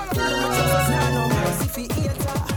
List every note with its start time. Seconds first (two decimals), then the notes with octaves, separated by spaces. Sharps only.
0.16 B2 A#5 F6 G6
0.49 D#2 C#3 C#5 F#5 E6
0.87 B2 A5
1.30 F3 G#3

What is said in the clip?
Kill them with success, nah no mercy for hater.